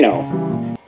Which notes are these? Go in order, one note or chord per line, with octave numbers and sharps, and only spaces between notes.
C#3
E3 G3
A#2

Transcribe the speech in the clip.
know,